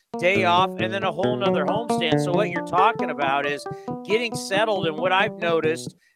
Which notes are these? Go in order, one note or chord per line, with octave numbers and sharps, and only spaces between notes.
A#3
A2
F#3
A2
A3
B2
F#3
D4
A#3
D3
F3
D4
A4
B3
E4
D5
G4
B3
E4
B3
D#4
G3
B3
G3
A3
B2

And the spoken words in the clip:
day off, and then a whole nother homestand. So what you're talking about is getting settled. And what I've noticed